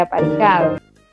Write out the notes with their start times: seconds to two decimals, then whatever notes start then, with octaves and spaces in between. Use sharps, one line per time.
0.18 D#2 D3 F3 A#4 D5
0.60 D3 F3 C5 D#5